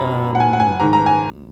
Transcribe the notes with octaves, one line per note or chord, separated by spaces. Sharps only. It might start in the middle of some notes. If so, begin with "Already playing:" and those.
Already playing: F#2 A#5 B5
F#5
G#5
F#5
G#5
G#2 D#3 A#5
A#5
G#5